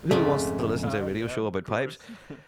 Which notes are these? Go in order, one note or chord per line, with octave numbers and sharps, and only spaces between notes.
F2 G#2 C#3 A3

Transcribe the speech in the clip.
Who wants to listen to a radio yeah, show about pipes?"